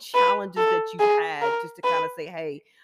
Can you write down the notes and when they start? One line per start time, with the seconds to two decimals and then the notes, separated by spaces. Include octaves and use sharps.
0.15 B4
0.57 A4
0.99 G#4
1.42 A#4
1.84 B4